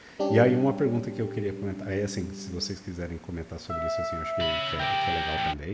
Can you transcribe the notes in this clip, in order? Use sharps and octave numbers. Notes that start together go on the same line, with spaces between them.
G3 C#4 D4 G4
E5
C#3 B5
G4 A#4 G5
E3 A3